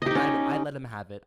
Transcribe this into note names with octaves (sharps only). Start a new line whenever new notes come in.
C#4 D#4 G4 D#5